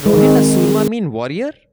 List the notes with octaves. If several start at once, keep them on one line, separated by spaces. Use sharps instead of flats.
G#3
D#3
C4